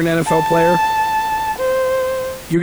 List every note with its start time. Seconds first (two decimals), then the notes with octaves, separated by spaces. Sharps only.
0.27 A5
1.58 C5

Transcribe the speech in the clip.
an NFL player, you're